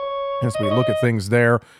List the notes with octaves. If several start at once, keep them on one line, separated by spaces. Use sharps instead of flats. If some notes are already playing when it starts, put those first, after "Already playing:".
Already playing: C#5
D#5
C#5
D#5